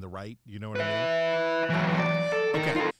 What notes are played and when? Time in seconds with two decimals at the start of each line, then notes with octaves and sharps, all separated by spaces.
0.75 B4 E5
1.69 E3 F#3
2.00 D5
2.33 A4
2.54 D#4 A#4
2.76 F4 A4